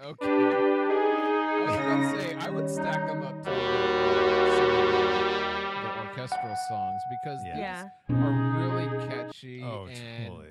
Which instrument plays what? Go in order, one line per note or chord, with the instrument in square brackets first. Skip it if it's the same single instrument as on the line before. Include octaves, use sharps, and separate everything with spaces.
[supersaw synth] D4 G4 [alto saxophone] B4
[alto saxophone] D#4 [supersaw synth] G#4
[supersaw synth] C#3 A#6
[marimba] D#3 C#4 [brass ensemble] G3 C#5
[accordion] D#4
[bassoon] D#2 [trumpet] G3 [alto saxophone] F#4
[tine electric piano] F#5
[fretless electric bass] B2 C4 C#4 [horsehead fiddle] D#4 G#4